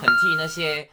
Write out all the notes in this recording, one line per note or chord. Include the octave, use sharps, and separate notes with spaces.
F6